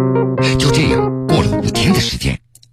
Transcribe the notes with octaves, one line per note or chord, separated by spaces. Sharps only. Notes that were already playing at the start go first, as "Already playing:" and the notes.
Already playing: C3 F#3
A#4
C3 C5
A#4
C3
A#4
G#4
G#3 F4
D#4
A#2 F4
F#4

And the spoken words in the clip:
就这样过了五天的时间，